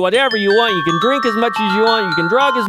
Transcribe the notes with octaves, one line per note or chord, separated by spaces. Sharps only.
G7
A6
G6
C#6
D6
E6
A#6
A5
F6
F#6
F6
C6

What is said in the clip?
whatever you want. You can drink as much as you want. You can drug as